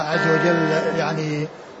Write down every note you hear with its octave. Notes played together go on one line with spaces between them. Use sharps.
G3 A#3 E4